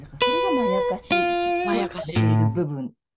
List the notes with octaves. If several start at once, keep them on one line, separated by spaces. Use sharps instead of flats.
B4
F4
A2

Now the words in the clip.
だからそれがまやかしまやかし。いる部分っ